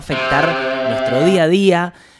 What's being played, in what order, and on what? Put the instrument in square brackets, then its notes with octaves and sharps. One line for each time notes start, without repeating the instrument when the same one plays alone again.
[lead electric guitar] C3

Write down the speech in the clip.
afectar nuestro día a día